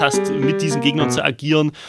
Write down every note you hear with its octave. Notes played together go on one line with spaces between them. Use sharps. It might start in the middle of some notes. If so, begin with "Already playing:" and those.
Already playing: G#4
G3
G3
A#3
B2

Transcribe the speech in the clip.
hast, mit diesen Gegnern zu agieren